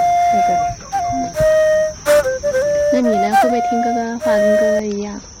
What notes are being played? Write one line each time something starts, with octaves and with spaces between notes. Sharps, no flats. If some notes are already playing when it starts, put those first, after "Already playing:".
Already playing: F5
G5
F5
D#5
D5
C5
D5
C5
D5
D#5
F5
G5
D#5
F5
D#5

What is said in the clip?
是的。那你呢？会不会听哥哥的话，跟哥哥一样？